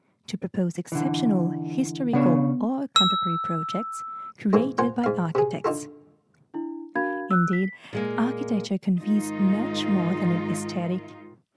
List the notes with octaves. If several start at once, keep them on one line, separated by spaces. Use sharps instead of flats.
D3 E3
C#3 B3 D4 C#5
E6
G#2 B2 E3 A#3
A#3 F4 C5 F#5 G#5
G#2 F5
C3 G#4
D3 D#4 F4 A4
D4 E4
D4 F#4 A#4 F5 B5 G#6
E6 F#6
B6
A#2 G#3 A#3
G#2 D#3 G#3 D#4 F4